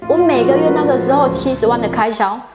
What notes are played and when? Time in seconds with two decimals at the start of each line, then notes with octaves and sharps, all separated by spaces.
0.02 A2 F4
0.17 F4
0.34 F3 G#3 C#4 F#4
0.49 A#4
0.65 A2 B4
0.97 F3 G#3 C#4 C5
1.09 C#5
1.21 C5
1.29 C#2
1.61 C3 F3 A#3 D4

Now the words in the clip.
我每个月那个时候七十万的开销，